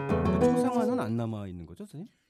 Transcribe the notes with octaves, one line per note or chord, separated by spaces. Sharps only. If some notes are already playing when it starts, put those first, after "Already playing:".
Already playing: C#3
E2 A3
F#3 A3
E3 B3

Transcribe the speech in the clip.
그러니까 초상화는 안 남아 있는 거죠, 선생님?